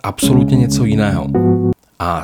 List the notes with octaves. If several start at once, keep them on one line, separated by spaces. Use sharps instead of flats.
C#2 C#3 G#3 C#4
G#2 F3 B3 F#4